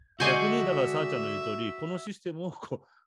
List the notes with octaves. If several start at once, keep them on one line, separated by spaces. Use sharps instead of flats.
D3 G#3 F#4 D5 E5 G#5 C6 G6